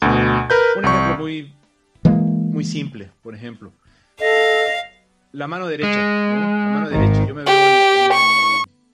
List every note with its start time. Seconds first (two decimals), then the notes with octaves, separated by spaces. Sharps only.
0.02 D2 B2
0.50 A#4 B4 G6
0.84 C2 C#6
2.05 E3 G#3 A#3
4.20 A4 D#5 F5
5.83 G#3
6.90 G#1 D#3
7.47 G4
8.14 C#6